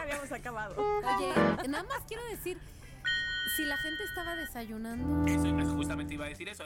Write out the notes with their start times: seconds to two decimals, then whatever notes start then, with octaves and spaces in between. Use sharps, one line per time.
0.78 G#4
1.06 G4 B5
1.19 F#4
1.36 F#2 E3 G#3 A#3 D5
3.05 F#6 A#6 G7
4.98 E2 D4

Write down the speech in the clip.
habíamos acabado. Oye, nada más quiero decir, si la gente estaba desayunando, Eso, es- justamente iba a decir eso.